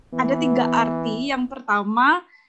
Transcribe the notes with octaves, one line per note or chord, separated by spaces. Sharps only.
E3 B3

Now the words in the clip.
ada tiga arti. Yang pertama,